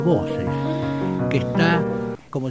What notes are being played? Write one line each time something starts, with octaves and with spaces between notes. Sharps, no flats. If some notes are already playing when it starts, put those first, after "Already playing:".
Already playing: C#3 A#3
D#4
A#3
C#3
D#4
C#3
F#3
B2
B2
G3
A#3
A#3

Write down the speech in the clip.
voces que está como